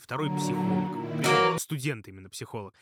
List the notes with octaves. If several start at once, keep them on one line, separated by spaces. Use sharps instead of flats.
A#2 D3 F#3 A#5
A#2 D#3 E4
E3 F#3 A#3 F#4 B4